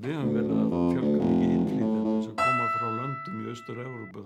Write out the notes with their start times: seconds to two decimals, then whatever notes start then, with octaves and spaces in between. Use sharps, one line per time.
0.22 D2
0.48 A1
0.71 F2
1.01 D2
1.19 F1
1.64 G#1
1.80 A2
2.04 A2
2.38 E5 E6